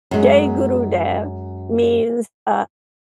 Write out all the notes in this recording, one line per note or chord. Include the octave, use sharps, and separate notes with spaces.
F#2 G#3